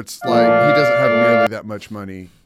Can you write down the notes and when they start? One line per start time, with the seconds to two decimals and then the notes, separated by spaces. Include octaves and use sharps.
0.23 A#2 F3 A3 D5 F5
1.05 A#2 A3